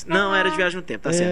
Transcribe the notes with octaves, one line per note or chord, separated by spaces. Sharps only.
E4
D#4